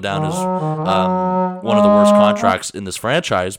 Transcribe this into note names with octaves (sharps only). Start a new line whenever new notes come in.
D#3
F#3
D#3
D#3
F#3
G#3
A#3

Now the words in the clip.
down as um, one of the worst contracts in this franchise.